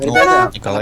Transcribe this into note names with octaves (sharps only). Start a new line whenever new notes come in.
F#5
C#5
F#4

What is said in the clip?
ну, Ребята, Николай.